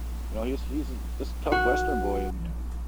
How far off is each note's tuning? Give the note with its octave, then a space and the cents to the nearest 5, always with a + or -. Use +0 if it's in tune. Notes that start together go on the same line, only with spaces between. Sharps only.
F#4 -10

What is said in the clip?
you know, he's he's just a tough Western boy, and